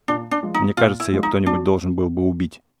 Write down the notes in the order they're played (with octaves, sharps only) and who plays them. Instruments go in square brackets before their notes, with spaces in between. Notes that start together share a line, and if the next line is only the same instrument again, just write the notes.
[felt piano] A#2 [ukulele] D4
[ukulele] D4
[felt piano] F3 G#3
[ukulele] D#4
[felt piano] A#2 [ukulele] F4
[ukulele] E4
[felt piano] F3 G#3
[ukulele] D#4
[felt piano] F#3 [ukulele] D4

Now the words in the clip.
Мне кажется, ее кто-нибудь должен был бы убить.